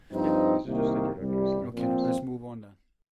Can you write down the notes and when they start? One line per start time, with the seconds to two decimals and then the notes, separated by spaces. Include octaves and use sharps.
0.12 G2 F3 C4 D#4
0.66 C2 C3 D#3 A#3
1.20 C2 C3 G3
1.73 A#2 F3 C4